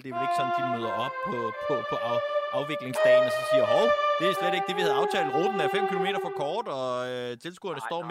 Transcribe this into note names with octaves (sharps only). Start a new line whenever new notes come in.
F4
C5
D5
D#5
D#5
D5
G4
G#4
G4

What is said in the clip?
Det er vel ikke sådan, de møder op på, på, på af, afviklingsdagen og så siger, hov, det er slet ikke det, vi havde aftalt. Ruten er 5 km for kort, og øh, tilskuerne nej, står nej.